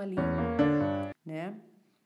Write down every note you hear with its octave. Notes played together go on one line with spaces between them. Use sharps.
E2 C#4
A#3
D3 D4
G2